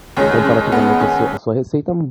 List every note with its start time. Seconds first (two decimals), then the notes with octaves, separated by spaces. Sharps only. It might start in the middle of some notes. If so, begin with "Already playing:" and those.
0.17 D#2 C#3 G#3 C#4
0.45 C#4
0.72 B3
1.00 C#4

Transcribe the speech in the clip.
comparativamente a sua receita